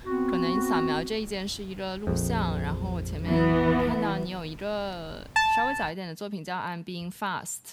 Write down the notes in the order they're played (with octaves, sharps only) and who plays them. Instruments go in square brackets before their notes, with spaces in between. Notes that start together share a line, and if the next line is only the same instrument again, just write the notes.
[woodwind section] B3 C4 F#4
[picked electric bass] A#1 F2
[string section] E3 B3
[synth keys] A5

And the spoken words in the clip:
可能扫描这一件是一个录像，然后我前面看到你有一个稍微早一点的作品叫《I'm Being Fast》，